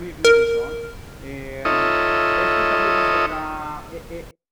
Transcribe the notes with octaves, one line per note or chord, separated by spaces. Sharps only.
A#4
D#4 F4 A4 C#5 D#5 E5